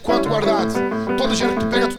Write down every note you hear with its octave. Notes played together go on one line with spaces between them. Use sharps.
G3 C#4 E4
D3
G3 C#4 E4
A2
G3 B3
A2
G3 B3
A2
G3 B3
A2
G3 B3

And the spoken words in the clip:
quanto guardado? Todo dinheiro que tu pega, tu